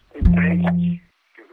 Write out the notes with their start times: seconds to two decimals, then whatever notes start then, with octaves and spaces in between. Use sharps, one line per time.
0.21 F#2 F3